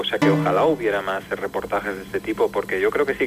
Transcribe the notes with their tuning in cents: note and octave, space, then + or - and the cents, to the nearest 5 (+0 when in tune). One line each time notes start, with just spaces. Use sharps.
D#3 +15 D4 +0 B5 +15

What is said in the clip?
O sea que ojalá hubiera más reportajes de este tipo, porque yo creo que sí